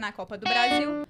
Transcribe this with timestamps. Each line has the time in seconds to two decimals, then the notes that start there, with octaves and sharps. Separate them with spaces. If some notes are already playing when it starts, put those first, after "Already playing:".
0.46 F#4
0.71 D4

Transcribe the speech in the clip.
na Copa do Brasil,